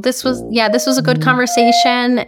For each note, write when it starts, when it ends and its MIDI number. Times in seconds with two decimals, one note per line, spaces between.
0.24 0.50 34
0.68 0.93 75
0.99 1.32 51
1.48 1.91 77